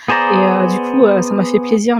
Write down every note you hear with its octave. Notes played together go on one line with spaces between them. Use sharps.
B3 G#4 C5 D5 A#5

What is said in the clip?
Et du coup, ça m'a fait plaisir.